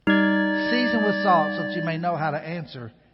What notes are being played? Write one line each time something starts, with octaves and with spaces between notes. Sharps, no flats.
G3 D#4 D5 G#6